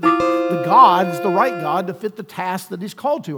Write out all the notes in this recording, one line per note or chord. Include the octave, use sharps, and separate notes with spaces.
E4 F4 D6 D#6
C5